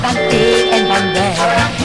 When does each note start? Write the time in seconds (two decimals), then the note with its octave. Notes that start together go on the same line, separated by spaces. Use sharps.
0.15 F#4 A4 D5 G5 A6 C7